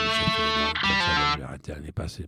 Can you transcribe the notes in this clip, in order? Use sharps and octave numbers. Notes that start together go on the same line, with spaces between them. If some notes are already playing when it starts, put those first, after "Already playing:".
Already playing: A3
G3
F3
D3